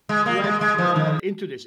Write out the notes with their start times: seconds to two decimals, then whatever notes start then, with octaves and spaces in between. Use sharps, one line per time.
0.09 G#3
0.26 A#3
0.44 G#3
0.61 G#3
0.78 F3
0.96 D#3